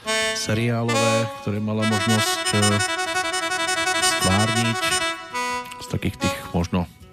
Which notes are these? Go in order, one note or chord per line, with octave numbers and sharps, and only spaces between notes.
A3
D4
C#4
E4
F#4
E4
F#4
E4
F#4
E4
F#4
E4
F#4
E4
F#4
E4
F#4
E4
F#4
E4
F#4
E4
F#4
E4
F#4
E4
F#4
E4
F#4
E4
F#4
E4
F#4
E4
F#4
E4
F#4
E4
F#4
E4
B3
C#4